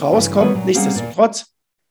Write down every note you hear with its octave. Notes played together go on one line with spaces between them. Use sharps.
G2 C#3 E3
D#3 G3 B3 C4 B4 C#5
A#2 F#3
G3 A#3 C4 C#4 G#4 F#5
D#2 A#2 A#3 D5